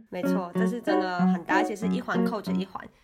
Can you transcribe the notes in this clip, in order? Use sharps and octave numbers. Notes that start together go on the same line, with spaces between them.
F#3 C#4
F#3
D#4 F#4 C#5
F#3
D#4 F#4 C#5
F#2
F#3 A#3
F#2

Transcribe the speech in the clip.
没错，这是真的很大，而且是一环扣着一环，